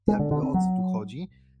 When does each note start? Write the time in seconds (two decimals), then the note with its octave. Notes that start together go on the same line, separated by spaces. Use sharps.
0.08 G#3
0.19 D3
0.31 D3
0.43 C4
0.54 F#3